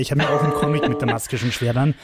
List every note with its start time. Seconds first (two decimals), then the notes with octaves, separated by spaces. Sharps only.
0.20 D3 D#3 D5